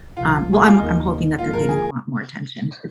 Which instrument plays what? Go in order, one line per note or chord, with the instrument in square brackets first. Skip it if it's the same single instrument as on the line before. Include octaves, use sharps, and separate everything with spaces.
[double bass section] C2 A#2 F3 [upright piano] F4
[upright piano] G#4
F4
[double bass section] D#2 D#3 A#3 [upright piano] D#4
[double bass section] G#1 G#2 F3 A#3 [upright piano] F4
[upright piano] A#4
G#4